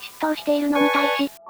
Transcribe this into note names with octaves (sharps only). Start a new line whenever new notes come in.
B4 D5 G#5 A5 C#6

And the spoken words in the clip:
頭しているのに対し、